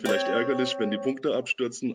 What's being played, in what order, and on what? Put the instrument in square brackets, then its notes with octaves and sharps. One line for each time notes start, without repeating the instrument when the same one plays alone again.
[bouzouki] C4 C#5